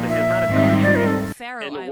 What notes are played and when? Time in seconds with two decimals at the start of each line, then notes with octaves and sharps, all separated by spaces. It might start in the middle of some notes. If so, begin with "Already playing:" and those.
Already playing: A#2 F3 A#3 D#4
0.09 E5
0.46 G#2 D#3 G3 C4 D#4
0.83 D5
0.96 A#4
1.07 A4